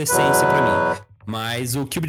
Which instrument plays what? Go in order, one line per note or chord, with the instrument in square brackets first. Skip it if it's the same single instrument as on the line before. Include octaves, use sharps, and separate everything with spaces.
[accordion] E2 B2 F#3 B4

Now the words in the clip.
essência pra mim. Mas o Cube